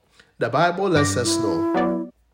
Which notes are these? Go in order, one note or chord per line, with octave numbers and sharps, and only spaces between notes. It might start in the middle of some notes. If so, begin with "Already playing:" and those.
G2 D6 A#6
E4
F#3 B3 D5